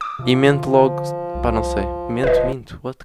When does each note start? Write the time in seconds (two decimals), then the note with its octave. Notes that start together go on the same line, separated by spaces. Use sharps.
0.01 D6
0.19 C3 F3
0.46 D3
1.35 C2
2.24 D#1 B4 D#5